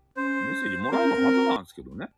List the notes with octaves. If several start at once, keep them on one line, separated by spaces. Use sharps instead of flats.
C#4 C5
C5
C4 A#4
C#4
C4